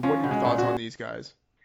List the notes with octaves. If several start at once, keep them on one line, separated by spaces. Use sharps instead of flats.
F3 C#4
B2
G#3
A#2
F#4